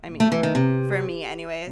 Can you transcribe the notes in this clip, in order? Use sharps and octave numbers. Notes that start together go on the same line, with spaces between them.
A3
E3
D#3
C3